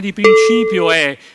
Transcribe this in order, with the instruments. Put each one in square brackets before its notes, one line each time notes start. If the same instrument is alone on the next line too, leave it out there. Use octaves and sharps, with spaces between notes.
[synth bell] A4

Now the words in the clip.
di principio è